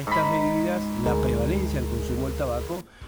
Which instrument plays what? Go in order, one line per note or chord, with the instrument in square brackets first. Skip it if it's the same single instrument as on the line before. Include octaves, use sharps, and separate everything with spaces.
[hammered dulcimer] G#2 B5
[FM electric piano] D2 G#4 A#4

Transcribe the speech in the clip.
estas medidas la prevalencia del consumo del tabaco